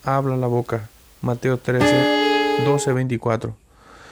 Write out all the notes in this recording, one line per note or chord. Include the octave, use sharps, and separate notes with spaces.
D4 G#4 D5
A4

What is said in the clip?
habla la boca. Mateo 13, 12, 24.